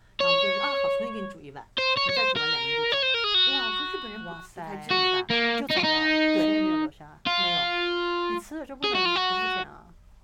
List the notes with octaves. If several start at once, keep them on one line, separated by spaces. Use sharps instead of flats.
C#5
C5
C#5
C#5
C5
A#4
C#5
C5
A#4
G#4
F#4
F#4
A#3
D#4
F4
D#4
F4
G#4
F#4
F4
F#4